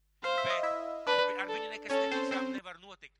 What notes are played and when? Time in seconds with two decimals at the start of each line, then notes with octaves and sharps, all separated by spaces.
0.24 C5 F5
0.38 E5
0.50 D#5
0.63 E4 E5
1.06 D4 B4 D5
1.49 A4
1.90 C#4 A4 C#5
2.11 C4 C5
2.31 C4 C5